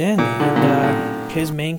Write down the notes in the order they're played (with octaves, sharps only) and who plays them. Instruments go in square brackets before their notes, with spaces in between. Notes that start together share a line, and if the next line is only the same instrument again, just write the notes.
[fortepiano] A#2
D3
A#2
C3
A2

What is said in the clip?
in. And uh, his main